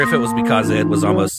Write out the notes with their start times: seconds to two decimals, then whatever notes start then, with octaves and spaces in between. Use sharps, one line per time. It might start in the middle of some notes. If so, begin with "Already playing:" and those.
0.01 A#3 C6 D#6 A#6
0.25 A#3 A5
0.62 E3 D4 D#4 F4
1.06 F#3 F#4